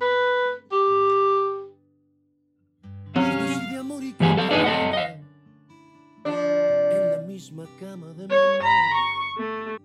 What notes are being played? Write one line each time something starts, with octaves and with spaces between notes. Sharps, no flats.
B4
G4
C3 F#3 C#4 F5
G2 E3 G4 G#4
A4 F5
D4 D#4 G#4 B4 D5 D#5
A4 D#5 F#5
D#5 F5
F3 D4
C#5
A#5 B5
C#6
A3